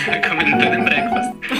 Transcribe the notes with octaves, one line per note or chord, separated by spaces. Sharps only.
F5
F#5
G#5
A#2 F#3 A#3 F#5
F5
F#5
F5
F#5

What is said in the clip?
come nel bed and breakfast,